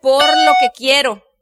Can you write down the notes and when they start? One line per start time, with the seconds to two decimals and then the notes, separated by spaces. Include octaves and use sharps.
0.21 F#5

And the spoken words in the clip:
por lo que quiero,